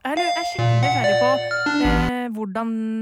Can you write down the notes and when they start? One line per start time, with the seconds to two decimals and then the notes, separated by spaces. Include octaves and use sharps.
0.17 F5
0.59 A#2
0.83 F#5
1.04 D5
1.51 F6
1.66 D4
1.85 A1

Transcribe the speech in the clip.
Jeg er skikkelig nysgjerrig på uh, hvordan